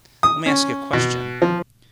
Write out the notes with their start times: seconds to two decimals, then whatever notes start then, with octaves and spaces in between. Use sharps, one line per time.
0.23 D#6
0.46 C#4
0.93 B2
1.42 F3